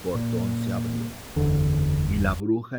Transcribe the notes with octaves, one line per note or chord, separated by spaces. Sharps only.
A#2
F#1 E2 D3